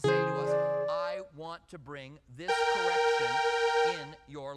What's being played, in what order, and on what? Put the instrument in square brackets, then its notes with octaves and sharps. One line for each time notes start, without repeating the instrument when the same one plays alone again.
[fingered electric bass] C#3 E3 [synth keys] G#4 C5
[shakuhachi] D5
[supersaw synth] A#4 G5